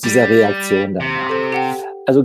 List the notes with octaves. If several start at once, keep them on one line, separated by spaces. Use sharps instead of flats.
G3
C3
A4 C5
G4 F#5 G5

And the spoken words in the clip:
dieser Reaktion danach? Also